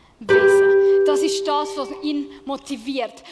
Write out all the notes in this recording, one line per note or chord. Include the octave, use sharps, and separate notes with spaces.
G4 B4